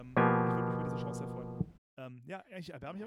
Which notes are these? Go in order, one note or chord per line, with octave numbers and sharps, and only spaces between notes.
B2 F3 A#3 B3 G4 G#5